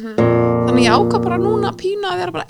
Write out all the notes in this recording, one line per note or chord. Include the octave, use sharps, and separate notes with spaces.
F2 A#2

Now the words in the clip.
Mhm. þannig ég ákvað bara núna pínu að vera bara